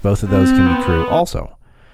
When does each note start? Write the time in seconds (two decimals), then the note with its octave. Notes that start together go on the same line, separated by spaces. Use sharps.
0.28 C4
0.67 B3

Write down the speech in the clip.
Both of those can be true also.